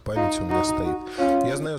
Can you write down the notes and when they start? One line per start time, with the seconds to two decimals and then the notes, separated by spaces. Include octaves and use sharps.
0.16 D#4 F4
0.50 D#4 F#4
0.85 F#4
1.18 C#4 F4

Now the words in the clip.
памяти у меня стоит. Я знаю,